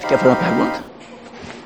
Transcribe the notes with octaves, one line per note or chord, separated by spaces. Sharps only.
D#4 G4 C5 F5 B5